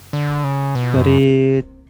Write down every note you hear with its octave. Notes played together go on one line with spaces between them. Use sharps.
D3
C#3
B2
F#2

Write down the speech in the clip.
Dari